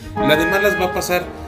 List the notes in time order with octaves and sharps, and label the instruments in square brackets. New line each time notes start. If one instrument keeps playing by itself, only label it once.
[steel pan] G#3 D#4 [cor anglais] G#4 [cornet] G#5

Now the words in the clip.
la de malas va a pasar